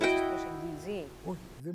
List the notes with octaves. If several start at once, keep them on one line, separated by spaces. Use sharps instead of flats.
E4 F#4 D#5 G5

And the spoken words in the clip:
να σας προσεγγίζει; Όχι, δεν